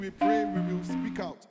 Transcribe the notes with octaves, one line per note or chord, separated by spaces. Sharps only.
D4 F5
F3
C4